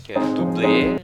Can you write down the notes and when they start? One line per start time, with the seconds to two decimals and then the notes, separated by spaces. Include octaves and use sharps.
0.15 G#3 C4 D#4 G#4
0.39 F3
0.63 G#3 C4 D#4 G#4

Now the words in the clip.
Que é dublê.